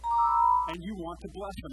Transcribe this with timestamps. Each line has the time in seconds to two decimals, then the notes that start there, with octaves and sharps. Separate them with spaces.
0.04 A#5
0.11 D6
0.18 E6
0.25 B5